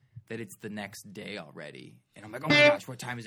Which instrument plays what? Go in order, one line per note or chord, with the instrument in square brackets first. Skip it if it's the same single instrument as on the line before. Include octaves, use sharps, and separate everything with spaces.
[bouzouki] G3 A3 [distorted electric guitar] D4